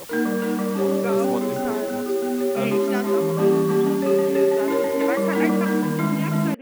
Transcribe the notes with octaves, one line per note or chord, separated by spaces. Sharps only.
A#3 D#4 A#4
G3
A#3 D#4 A#4
G3
C#4 G4 C#5
G3
C#4 G4 C#5
B3
E4 G#4 C#5
B3
E4 G#4 C#5
B3
G4 C#5
B3
G4 C#5
G#3
C#4 E4 G4 C#5
G#3
C#4 E4 G4 C#5
E3
G3 A#3 C#4 G4
E3
G3 A#3 C#4 G4
C#4
G4 C#5
C#4
G4 C#5
C#4
E4 A#4 C#5
C#4
E4 A#4 C#5
G3
A#3 D#4 A#4
G3
A#3 D#4 A#4
D#3
G#3 C#4 E4
D#3
G#3 C#4 E4